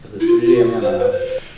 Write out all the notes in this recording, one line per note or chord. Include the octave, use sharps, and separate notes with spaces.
E4
F4
F4
F#4
C5
B4
C5